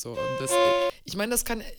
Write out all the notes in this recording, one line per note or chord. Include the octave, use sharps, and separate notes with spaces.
C5
F4 C#5